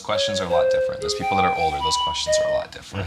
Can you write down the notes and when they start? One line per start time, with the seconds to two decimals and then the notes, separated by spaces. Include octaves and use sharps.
0.13 C#5
0.49 C5
1.01 G#4
1.21 G5
1.80 B5
2.27 D#5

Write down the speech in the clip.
questions are a lot different. There's people that are older, those questions are a lot different.